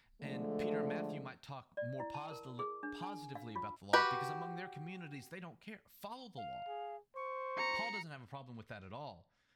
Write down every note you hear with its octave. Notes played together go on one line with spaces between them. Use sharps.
D3 F3 G#3 A3
D5
E4
A5
A#4
G#4
D4
G#5
F5
F4
F#4 G4 B4
F5
G#4
C5 C#6
A#5 C#7